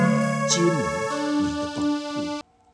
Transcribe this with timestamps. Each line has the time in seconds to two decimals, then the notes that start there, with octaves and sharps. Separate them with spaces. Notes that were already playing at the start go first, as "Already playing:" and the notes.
Already playing: D3 F#3 A3 C#5
0.21 C#5
0.51 A4
1.10 D4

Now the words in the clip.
皆蒙你的保护，